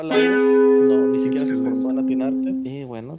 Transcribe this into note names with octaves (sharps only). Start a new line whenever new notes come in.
B3 C4 G#4